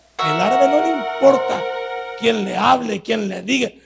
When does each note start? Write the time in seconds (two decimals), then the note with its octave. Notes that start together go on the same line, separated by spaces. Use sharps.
0.19 F#4 A#4 E5 F#5 A#5
1.29 C5